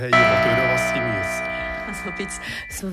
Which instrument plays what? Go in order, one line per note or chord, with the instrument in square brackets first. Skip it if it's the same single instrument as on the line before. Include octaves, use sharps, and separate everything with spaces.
[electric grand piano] B1 [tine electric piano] E5 [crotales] A6 B6 D7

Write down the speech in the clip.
haben und wodurch was sie müssen. Also ein bisschen so